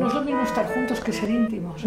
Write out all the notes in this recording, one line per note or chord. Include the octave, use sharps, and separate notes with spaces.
G5 D6 D#6
D#4 B4 D#5
A4 D5
E4
D#5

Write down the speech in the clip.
No es lo mismo estar juntos que ser íntimos.